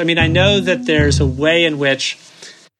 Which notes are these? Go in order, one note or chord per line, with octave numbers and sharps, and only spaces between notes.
F#2 C#3 B3
E2 C#3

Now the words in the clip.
I mean, I know that there's a way in which